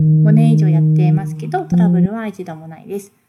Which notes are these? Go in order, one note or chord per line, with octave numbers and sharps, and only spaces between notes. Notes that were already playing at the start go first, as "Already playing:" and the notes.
Already playing: D#3
F3